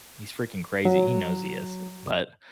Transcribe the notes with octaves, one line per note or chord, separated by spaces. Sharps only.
F#3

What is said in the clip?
he's freaking crazy. He knows he is. But